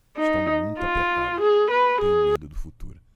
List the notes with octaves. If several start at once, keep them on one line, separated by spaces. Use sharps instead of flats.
D#4
F4
G#4
B4
G#4